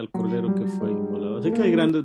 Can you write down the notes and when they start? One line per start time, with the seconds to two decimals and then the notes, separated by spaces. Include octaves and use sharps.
0.14 F#3
0.48 G3
0.81 G#3
1.13 G#3
1.45 A3
1.52 A#3
1.60 A3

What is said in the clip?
al Cordero que fue inmolado. Así que hay grandes